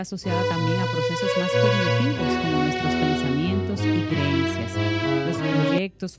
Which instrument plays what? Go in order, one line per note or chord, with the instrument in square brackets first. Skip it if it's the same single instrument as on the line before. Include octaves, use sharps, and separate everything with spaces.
[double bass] G#2 [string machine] B4
[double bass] A#2 [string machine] B4
[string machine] C#5
[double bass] A#2 [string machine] B4
[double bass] A#2
[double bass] E2 [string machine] F#4
[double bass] E2 [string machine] F#4
[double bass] E2
F#2
[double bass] G#2 [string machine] D#4
[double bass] F#2 [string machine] E4
[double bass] G#2 [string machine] E4
[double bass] C#3
[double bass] D#3 [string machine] C#4